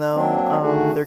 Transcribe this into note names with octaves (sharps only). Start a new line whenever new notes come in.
F#3 A#3 C4 D4
D3 D#3 A3 F#4 G#4